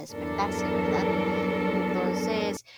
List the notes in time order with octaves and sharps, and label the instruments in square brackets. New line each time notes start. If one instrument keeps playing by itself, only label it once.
[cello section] E2 G2 F#3 D4 A4 A#4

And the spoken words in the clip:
despertarse, ¿verdad? Entonces